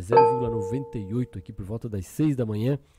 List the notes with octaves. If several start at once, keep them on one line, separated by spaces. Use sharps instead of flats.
A#4 A5